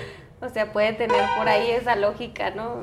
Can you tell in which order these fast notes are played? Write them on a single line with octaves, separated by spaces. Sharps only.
B4 A#5 G5